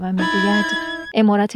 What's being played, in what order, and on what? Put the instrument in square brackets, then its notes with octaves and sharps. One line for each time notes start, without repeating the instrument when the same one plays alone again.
[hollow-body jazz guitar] D#4 E4 [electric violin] B5 A6 [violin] G#6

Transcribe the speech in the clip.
و می گوید امارت